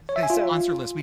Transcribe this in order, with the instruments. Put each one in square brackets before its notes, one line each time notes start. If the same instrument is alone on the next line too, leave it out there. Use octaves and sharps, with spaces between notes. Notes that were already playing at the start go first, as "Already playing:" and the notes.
[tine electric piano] C#5
E5
G#5
F4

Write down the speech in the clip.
This is a so- sponsor list. We